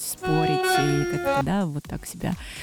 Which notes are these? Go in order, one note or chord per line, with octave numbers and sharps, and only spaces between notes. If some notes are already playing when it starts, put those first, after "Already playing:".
F#4
F#4
F4
C#4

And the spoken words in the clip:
спорить и как-то, да, вот так себя